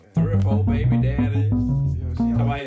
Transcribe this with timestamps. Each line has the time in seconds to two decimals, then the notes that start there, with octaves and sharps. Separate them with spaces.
0.17 G#1 E3
0.33 G2 G3
0.50 G2 G#3
0.67 B1 A#3
0.84 B2
0.92 A#3
1.01 B1
1.18 G#2 B3
1.34 G#2 C#4
1.51 A#1 B3
1.69 C#3
1.84 E1
2.02 E1
2.18 A#1 A#3
2.36 A#2